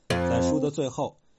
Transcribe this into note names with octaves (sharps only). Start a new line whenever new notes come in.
F2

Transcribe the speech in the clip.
在书的最后，